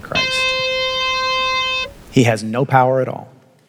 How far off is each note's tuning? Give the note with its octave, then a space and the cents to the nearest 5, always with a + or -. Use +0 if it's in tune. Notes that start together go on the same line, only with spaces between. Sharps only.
C5 -15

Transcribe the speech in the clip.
Christ. He has no power at all.